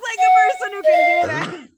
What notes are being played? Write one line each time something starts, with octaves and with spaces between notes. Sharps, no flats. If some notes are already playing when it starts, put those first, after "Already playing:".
F#5
D#5
F5